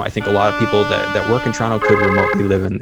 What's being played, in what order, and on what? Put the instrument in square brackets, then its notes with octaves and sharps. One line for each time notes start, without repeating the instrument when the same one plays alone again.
[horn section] D4
[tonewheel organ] G#4 C5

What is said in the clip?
I think a lot of people that that work in Toronto could remotely live in